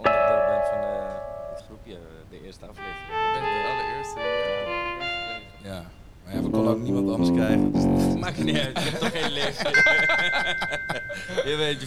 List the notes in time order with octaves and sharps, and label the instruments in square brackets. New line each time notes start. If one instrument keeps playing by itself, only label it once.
[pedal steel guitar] C#5 D5 E5 G#5 E6
[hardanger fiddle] G4
A4
G#4 A5
B4 D5
F4
F5
[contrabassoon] D1
A2
G2
F2
G1
F#1
D#2
[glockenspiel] G6 C7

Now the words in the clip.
onderdeel ben van uh, dit groepje, de eerste aflevering. Je bent de allereerste, jij hebt de primeur gekregen. Ja, maar ja, we konden ook niemand anders krijgen. Dus dat maakt niet uit, je hebt toch geen leven. je weet, je